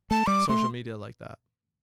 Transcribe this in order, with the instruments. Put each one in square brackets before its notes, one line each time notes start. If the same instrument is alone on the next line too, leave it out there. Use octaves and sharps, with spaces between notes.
[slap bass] A3 [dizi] A5
[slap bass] G3 [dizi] D6
[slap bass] A3 [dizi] C6